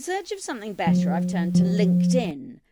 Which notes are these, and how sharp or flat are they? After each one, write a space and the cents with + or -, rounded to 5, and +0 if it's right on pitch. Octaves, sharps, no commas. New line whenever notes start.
F3 +40
F3 +25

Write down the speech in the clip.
search of something better, I've turned to LinkedIn,